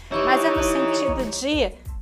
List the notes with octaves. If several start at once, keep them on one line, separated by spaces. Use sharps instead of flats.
E3 D#4 E4 G4 C#5 C#6 D6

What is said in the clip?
mas é no sentido de